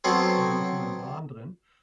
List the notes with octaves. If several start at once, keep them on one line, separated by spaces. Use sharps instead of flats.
F#3 B3 C4 A4 C5